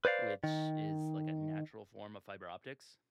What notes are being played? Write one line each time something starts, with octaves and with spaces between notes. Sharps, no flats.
B4 C5 D5 F5
D#3